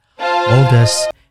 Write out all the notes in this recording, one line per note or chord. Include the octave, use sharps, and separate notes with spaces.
F4 C5 F5 A5
D#5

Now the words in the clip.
Mold us,